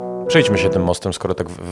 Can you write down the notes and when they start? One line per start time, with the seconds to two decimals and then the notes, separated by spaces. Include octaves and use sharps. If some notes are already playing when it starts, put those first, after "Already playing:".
Already playing: B2 F#3
0.25 C2 C3 E3 B4